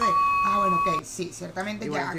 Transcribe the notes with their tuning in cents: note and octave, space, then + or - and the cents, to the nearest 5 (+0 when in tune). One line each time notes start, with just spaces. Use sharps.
C#6 +25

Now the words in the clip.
de, ah, bueno, ok, sí, ciertamente Igual ya aquí.